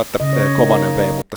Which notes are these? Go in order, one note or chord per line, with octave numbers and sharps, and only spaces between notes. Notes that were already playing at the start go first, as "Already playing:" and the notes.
C#3 D#5
C#5
C#4
A#3 D#4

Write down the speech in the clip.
että kovanen vei, mutta